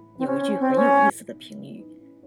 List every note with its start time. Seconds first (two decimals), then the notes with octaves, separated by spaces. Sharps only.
0.19 C4
0.27 C#4
0.60 C4
0.76 C#4